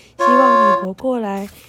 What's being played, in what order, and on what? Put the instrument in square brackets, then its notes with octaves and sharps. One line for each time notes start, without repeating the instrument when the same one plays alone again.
[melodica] F4 C#5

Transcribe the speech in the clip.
希望你活过来，